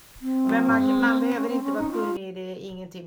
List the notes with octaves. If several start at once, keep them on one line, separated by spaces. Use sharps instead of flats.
C4
C#4
C4
C#4
D#4
F4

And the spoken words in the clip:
Men man, Mm. man behöver inte vara kunnig i det, ingenting.